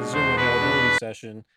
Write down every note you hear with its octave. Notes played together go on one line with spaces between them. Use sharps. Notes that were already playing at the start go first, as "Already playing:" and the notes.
Already playing: B2 G#3 D4
E2 C5
B2 B4
D4